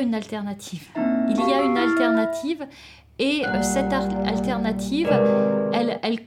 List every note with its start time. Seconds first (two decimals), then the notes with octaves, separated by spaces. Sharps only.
0.95 A#3 C4 D4 D#4 E5 A#5
1.38 F#4 G4 F5 A5 C#6
1.58 C#6 E6 C7 D7
1.76 E4 F6 A6
1.97 E5
2.15 B5
3.43 B1 A#2 G3 F#5 F#6
5.04 C3 D#3 G#3 A#4 B4 D5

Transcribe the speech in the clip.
une alternative. Il y a une alternative et euh, cette alternative, elle,